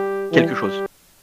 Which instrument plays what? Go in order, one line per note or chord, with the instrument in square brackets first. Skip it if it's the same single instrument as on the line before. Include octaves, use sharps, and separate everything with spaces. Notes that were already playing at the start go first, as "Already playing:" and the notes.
Already playing: [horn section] G3 G4
[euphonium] E3 [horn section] G3 G4